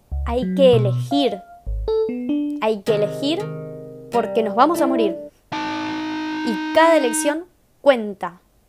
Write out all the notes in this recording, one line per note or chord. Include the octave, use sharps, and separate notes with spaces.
C#2
F#3
B2
F5
G#1
A4
B3
D4
C3 D#3 G#3
D#3
G3 A#5
A3 D4 E4
D#4 A5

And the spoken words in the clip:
Hay que elegir hay que elegir porque nos vamos a morir. Y cada elección cuenta,